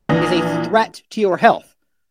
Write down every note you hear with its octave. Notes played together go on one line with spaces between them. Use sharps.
A#1 E3 D4 D#6 A#6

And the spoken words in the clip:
is a threat to your health.